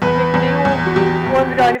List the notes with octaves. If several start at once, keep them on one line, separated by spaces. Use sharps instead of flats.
E2 B4
E2
E2
F#4
E2 G4
E2
B2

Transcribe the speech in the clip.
Porque que nem o, o Andrioli